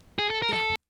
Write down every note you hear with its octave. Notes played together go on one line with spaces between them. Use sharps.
G#4
A4
A#4
A4